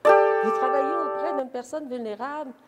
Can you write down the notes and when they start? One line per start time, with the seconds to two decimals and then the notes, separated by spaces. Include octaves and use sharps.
0.05 G4 A4 D5